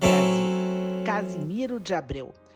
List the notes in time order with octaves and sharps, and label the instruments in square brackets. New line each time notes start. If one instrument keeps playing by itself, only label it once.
[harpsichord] F#3 A3 C4 C#4 E4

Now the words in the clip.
Brasil. Casimiro de Abreu.